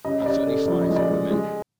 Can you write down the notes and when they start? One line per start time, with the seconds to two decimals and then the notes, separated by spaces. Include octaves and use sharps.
0.05 C#3 D#5
0.22 D#5
0.26 C#3 D5
0.47 C#3 A4
0.68 F3 D5
0.81 D#5
0.89 G#3
0.96 D5
1.10 G#3
1.31 G#3